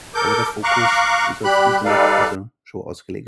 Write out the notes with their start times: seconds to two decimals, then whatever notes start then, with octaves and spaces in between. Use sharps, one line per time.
0.15 A4 A#4 D6 G6
0.63 F5 A#5 C#6 D6 F#6
1.44 G3 G4 B5 F#6
1.85 G3 D#4 A4 B4 D5 F5